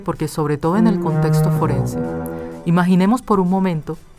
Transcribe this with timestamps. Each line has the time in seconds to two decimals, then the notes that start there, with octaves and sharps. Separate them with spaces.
0.73 F3
1.05 D#3
1.60 B1
1.93 E2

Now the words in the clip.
Porque sobre todo en el contexto forense, imaginemos por un momento